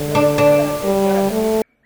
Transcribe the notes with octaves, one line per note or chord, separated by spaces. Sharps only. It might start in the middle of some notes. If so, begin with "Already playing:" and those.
Already playing: D3
D4
D4
G3
A3